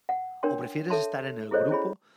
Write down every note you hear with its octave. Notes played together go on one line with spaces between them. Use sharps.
F#5
D4 A#4 C#5 G5 C6
A4 C#5 E5 A5 C6
E4 G#4 A4 C5 C#5 D#5
C#4 E4 G#4 C#5 B5